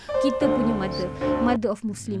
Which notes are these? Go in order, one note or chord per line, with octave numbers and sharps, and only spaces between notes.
D5
C5
D2 D3 A3 C4 C5
D2 D3 A3 C4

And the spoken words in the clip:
kita punya mother mother of muslim.